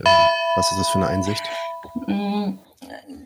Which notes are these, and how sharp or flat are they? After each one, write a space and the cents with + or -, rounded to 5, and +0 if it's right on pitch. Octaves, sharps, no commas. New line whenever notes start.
E5 +25 B5 +0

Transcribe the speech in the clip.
Ähm, was ist das für eine Einsicht? Mm,